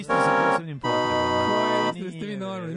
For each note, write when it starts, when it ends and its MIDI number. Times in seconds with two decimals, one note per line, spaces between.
0.09 0.56 55
0.09 0.56 58
0.09 0.56 60
0.09 0.56 61
0.09 0.56 70
0.09 0.56 73
0.84 1.90 47
0.84 1.90 63
0.84 1.90 83